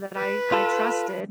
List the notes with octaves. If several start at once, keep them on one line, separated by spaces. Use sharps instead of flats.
B4
F4 A4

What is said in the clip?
that I, I trusted.